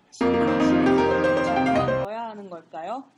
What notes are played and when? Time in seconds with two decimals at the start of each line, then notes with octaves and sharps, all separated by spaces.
0.21 F2 A#3
0.34 A#3
0.41 D#3
0.47 C4
0.60 F2 D#4
0.72 F4
0.79 C3
0.86 G4
0.98 F2 A#4
1.11 C5
1.18 D#3
1.24 C5
1.36 F2 C5
1.47 F5
1.56 C3 G5
1.66 F5
1.75 C2 D#5
1.88 C5